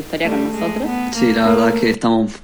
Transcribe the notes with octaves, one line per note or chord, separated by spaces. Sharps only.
G3 A3
G#3
B3
A#3
A3 A#3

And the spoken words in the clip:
historia con nosotros. Sí, la verdad que estamos